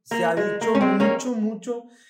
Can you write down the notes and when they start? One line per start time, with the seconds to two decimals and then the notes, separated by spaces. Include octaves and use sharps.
0.11 A#3
0.37 G#3
0.61 A#3
0.75 C#4
0.81 G#3 C4
1.00 A#3 C#4